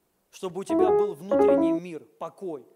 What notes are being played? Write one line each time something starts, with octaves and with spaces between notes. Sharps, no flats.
E4
F#4
G#4
C#4
G#4
C#4
E4